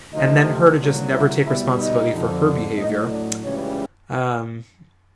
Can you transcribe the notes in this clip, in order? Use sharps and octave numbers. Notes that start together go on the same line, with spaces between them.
D2 C3 F3 D#4 D#5
C2 A#2 F#3
E4 E5
C2 B2 G3 E4 E5
D#4 D#5
F2 D3 F3
A2 F#3 D#4 D#5
D4 D5
C#2 C#3 E3 G3 C#4 C#5